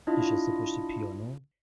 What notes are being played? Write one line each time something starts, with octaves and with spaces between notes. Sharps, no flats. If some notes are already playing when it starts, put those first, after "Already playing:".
D4 E4 F4 D#5